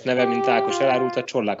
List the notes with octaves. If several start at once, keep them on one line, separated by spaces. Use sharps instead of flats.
G4
F4